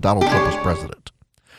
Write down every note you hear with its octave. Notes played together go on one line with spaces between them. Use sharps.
G4
D4
G#3
C#5